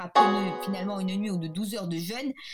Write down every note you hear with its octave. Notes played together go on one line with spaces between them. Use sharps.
B3 C4 F#4 G#4 C#5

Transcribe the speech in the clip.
après finalement une nuit ou de 12 heures de jeûne,